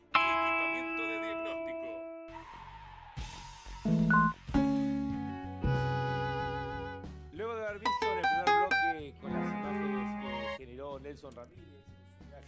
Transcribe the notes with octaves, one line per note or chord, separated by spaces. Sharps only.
E4 G#5 C6 E6
E3 G#3 A3
C6 F#6
D3 A3 C#4
C2 C4 G#4 B4
B5
A4
G5
G#4
G5
F3 G#3 B3
G4
C#5 A#5 C6